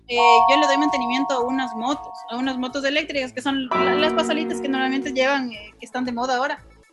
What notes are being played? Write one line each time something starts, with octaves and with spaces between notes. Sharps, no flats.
F5 F#5 A5 A#5 C#6
F#2 A#3 B3 F#4 E5 B5 D6